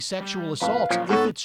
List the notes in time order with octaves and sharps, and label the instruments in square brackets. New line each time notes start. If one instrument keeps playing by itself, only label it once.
[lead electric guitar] G3
[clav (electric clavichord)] F2 A2 [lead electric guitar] B4 [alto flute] F5
[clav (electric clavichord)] A#2 F3 C#4 [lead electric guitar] F#3 A#3
[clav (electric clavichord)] G#2 C#5 [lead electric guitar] B3 [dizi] A4 [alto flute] F#5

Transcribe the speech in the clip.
sexual assaults? If it's